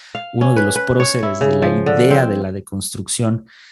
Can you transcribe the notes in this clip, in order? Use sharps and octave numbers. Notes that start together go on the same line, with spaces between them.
F5
C#4
B4
B4
C#5
E4
C#3
F3
D3
C4